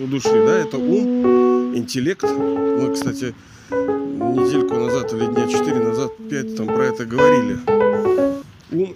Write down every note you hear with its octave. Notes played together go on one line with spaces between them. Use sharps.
A3 A4
B3
F#4
C#4 G#4
A4
A4
C#4 B4
G#4
F4
F#4
F#4
A4
B4
A4
B3 G#4
G#4
G#4
A4
A3
A4
B3 B4
G#3 A4
B4
A4
F#4
C#4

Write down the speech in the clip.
у души, да, это ум, интеллект. Мы, кстати, недельку назад или дня четыре назад, пять там про это говорили. Ум,